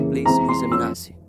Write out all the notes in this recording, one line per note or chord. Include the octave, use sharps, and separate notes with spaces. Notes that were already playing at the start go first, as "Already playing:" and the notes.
Already playing: C#3 E3 A#3 C#4
E3 G#3 C4 A#5
C6
F3 A#3 C#4 E6